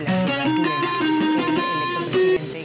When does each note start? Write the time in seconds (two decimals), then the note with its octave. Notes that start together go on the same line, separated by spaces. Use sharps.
0.08 F#3
0.28 C#4
0.46 D#4
0.65 F4
0.84 F4
1.02 D#4
1.22 D#4
1.39 F4
1.48 D#4
1.57 F4
2.14 F#4